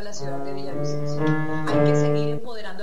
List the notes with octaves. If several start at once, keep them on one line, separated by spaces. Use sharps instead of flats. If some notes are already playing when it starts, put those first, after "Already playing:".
C#3
D3
D#3
D3